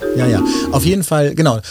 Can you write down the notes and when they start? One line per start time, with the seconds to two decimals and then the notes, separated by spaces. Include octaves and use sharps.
0.01 D#4 F4 G4 A4 C#5
0.20 A#3 B3 C#4 D#4 F#4 A#4
0.36 C4 C#4 D#4 F4 A5
0.52 A#4 C#6
0.64 E2
0.77 E2 G2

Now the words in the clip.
Ja, ja. Auf jeden Fall, genau.